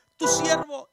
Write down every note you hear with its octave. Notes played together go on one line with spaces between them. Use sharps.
C2 C3 E3 B4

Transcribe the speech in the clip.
tu siervo.